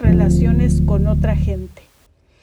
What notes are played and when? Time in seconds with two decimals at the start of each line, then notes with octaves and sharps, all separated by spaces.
0.04 D1 F3